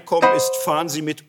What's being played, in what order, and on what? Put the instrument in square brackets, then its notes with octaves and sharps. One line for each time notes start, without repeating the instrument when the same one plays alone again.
[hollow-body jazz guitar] C5 D#5 F#5 B5